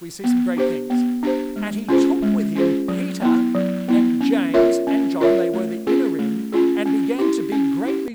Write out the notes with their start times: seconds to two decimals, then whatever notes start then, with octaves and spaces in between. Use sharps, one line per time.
0.24 B3
0.57 D4 G4 C5
0.90 B3
1.23 D4 G4 C5
1.56 G#3
1.89 C#4 F4 G#4 C5
2.22 G#3
2.56 C#4 F4 G#4 C5
2.88 F#3
3.22 B3 E4
3.55 F#3
3.88 B3 E4
4.21 C#4
4.54 F4 A#4 C#5 E5
4.87 C#4
5.20 F4 A#4 C#5 E5
5.53 A3
5.87 C#4 F4 G#4
6.19 A3
6.52 C#4 F4 G#4
6.85 C#4
7.19 E4 G4
7.52 C#4
7.85 E4 G4